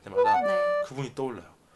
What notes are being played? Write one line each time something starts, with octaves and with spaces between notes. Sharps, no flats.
B4
A5
F#5
D5